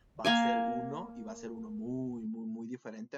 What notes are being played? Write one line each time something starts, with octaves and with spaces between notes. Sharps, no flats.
A#3 F5 G#5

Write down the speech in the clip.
va a ser uno y va a ser uno muy, muy, muy diferente.